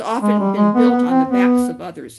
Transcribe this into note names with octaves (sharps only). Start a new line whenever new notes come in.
G#3
G3
G#3
B3
B3
C4
B3